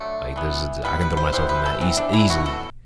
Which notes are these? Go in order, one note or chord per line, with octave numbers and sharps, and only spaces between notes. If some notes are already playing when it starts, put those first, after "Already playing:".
Already playing: D3 F#3 A3
E3 B3
B2 G3 B3 B4
B4
C5
E3 G3 B3 C5
B4
A4
E3 B3 C4
D4
E4
B2 A3 F#4
A4